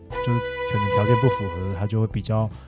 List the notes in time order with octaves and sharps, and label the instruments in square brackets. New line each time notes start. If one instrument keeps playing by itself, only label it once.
[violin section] B4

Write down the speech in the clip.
就是可能条件不符合，他就会比较